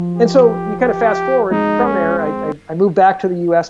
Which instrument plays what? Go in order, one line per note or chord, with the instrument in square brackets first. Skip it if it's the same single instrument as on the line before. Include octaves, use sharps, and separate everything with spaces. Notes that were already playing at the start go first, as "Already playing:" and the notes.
Already playing: [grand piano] F3
[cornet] G4
G4
[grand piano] G#3 [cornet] D#4
[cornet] C#4
C4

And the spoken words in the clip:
and so you kind of fast forward from there. I, I, I moved back to the U.S.